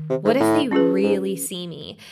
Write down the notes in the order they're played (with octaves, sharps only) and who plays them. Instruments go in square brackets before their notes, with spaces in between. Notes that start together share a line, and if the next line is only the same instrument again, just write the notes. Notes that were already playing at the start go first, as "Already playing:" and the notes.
Already playing: [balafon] D#3
[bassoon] C3
G#2
A2
[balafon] C#4 F4 G#4 B4
[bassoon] G#2